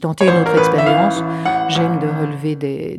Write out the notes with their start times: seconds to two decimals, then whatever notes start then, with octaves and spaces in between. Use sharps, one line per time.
0.21 C#5
0.28 A1 C5
0.46 A#4
0.57 A1 B4
0.78 E5
0.86 E3 F5
1.16 E3
1.45 A1 F#5
1.75 A1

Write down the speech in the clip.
tenter une autre expérience. J'aime de relever des,